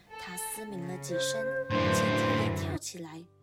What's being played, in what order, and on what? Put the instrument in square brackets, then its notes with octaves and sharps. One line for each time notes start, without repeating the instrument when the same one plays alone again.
[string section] A4
C#3
[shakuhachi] C5
[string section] F#2 D3 E3 [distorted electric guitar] A2 A#3 [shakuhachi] D4 [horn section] C5